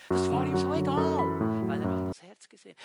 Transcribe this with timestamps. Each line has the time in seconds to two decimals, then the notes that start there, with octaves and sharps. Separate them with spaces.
0.10 F#2 F#4
0.32 D3 F#3
0.54 F#2 F#4
0.76 D3 F#3
0.97 F#2 A4
1.19 E3 B5
1.41 A2
1.62 F#3
1.84 F#2